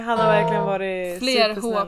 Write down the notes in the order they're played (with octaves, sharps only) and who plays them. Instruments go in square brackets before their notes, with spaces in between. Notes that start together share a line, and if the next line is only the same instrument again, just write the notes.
[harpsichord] E3 F3 E4 [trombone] A#4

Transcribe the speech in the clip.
han har verkligen varit Fler supersnäll.